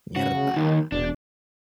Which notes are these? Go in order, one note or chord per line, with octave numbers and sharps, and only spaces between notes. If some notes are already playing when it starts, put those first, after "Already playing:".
C#3 F#4
D#2 D#3
E1 D4